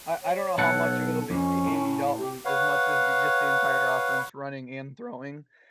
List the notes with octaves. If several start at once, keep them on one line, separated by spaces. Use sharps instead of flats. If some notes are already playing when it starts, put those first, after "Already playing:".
C#5
B1 A4 F#5
F2 C#4
A2
G4
B4 C#5 F5 F#5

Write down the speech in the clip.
I, I don't know how much of it'll be Andy Dalton as much as just the entire offense running and throwing.